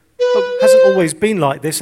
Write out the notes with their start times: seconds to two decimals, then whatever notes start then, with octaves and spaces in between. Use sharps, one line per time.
0.20 B4
0.59 C5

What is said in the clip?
oh, hasn't always been like this.